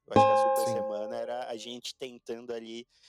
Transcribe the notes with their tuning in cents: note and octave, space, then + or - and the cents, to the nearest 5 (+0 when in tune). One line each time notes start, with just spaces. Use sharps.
C5 +25 G#5 -25